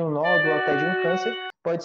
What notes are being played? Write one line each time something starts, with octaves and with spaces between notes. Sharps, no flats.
D5
F#4
F#5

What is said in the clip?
um nódulo até de um câncer, pode